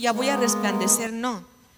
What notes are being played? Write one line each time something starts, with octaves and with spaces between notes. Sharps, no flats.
G#3 A#3 B3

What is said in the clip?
ya voy a resplandecer, no.